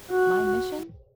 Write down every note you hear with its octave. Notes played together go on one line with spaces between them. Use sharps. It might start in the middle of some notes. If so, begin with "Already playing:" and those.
F#4